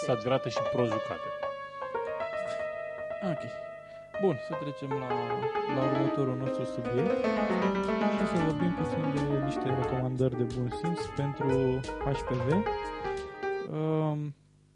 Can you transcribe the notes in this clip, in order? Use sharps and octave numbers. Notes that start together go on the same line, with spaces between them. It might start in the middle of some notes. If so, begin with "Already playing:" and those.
Already playing: D5
C#5
D5
D5
C#5
C#5
C5
A#4
D#5
E5
D#5
D#5
D#5
D#5
E5
D#5
E5
D#5
C5
A4
G#4
G#4
A4
G#4
D4
D#4
E4
D#4
C4
B3
A#3
B3
C4
A3
G#3
F#3
G3
G3
A3
G#3
A3
D4
C#4
B3
C4
C#4
D4
D#4
F4
F#4
G#4
A4
G4
G#4
G#4
A4
A#4
B4
A#4
G#4
A#4
C5
C5
A#4
G#4
G4
G4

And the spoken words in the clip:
Exagerate și projucate. Ok. Bun, să trecem la, la următorul nostru subiect și să vorbim puțin de niște recomandări de bun simț pentru HPV. Um,